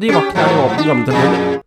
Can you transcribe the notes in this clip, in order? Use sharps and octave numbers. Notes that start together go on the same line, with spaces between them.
C#4 G4
G#2 F3 F#3
D4
F2 A#2 G#4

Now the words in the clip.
De var ikke der de var på den gamle telefonen min.